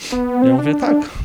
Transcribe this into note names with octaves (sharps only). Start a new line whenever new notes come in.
B3
C4
D4
D4
D4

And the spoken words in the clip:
Ja mówię, tak,